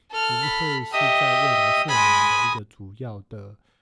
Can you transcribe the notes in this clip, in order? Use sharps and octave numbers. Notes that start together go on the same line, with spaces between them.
A4 F6
B5
G4 D#5 E5 D#6
G#3 G#5 B5 D#6